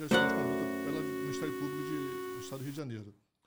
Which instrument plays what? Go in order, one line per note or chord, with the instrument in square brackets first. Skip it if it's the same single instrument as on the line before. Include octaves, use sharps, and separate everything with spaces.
[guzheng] F#2 [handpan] A3 [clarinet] F#4 [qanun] C5 D5 F#5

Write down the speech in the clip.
de ajustamento de conduta pelo Ministério Público de- do Estado do Rio de Janeiro.